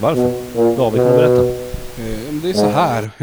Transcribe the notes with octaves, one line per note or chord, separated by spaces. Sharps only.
B2
A#2
B2
G#2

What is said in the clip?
varför. David, kan du berätta? Eh, men det är så här.